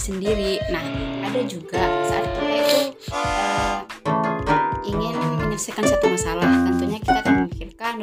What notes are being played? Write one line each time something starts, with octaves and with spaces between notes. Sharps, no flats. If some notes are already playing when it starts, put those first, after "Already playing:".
C5 D#5 E5
B2 C#4
D3 F4 A4 C#5 E5
D3 C#4 D4 D5
B3 D4 F4
C#3 E3 A3
F4 G#4
A#3 D#4 F4 G4 A#4 B4
E3
D#3 E3
F4
D5
A4
F2
F#5
F#2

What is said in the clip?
sendiri. Nah ada juga saat kita itu uh, ingin menyelesaikan satu masalah. Tentunya kita akan memikirkan